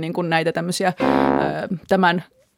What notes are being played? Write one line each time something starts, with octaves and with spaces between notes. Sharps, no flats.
C#2 C4 B4 C5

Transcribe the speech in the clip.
niin kuin näitä tämmöisiä tämän